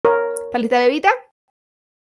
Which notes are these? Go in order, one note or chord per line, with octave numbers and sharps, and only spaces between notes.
A#4 C#5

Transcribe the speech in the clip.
¿Estás lista, bebita?